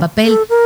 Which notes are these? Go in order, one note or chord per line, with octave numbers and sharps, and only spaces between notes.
A4
A#4